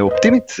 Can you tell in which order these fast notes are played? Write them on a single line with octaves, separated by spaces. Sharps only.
B4 D#5 C5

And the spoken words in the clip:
אופטימית